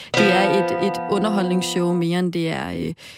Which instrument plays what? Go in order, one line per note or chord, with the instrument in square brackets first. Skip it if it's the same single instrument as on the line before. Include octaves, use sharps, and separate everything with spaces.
[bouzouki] F3 B3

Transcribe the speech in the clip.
det er et, et underholdningsshow mere end det er, øh,